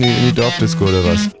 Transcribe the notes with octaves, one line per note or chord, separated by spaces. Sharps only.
E3 F#5
C5 F5
E3
C#4
G#3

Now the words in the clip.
die, in die Dorfdisco oder was?